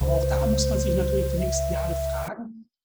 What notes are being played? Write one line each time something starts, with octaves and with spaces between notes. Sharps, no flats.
C#2 C5
E5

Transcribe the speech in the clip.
Aber auch da muss man sich natürlich die nächsten Jahre fragen,